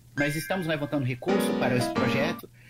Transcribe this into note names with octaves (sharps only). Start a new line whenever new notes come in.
G6 G#6 C7 D7
F#3 G#3 B3 C#4 A#4 D5
E4 D#5 F5
G2 G#3 A#3 C#4 D6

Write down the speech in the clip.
Nós estamos levantando recurso para esse projeto.